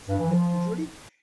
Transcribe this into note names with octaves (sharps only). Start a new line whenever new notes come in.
G2
E3
F3